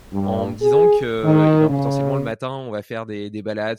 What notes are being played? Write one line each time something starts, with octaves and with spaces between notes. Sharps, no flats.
G2
G#4
D#3
C#3